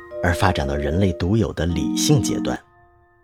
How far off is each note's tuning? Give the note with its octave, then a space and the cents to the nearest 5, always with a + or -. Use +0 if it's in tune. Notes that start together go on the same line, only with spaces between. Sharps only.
F4 +0 B4 +0 D5 +40
F#3 +0 A#3 -15 D#4 +0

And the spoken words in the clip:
而发展到人类独有的理性阶段。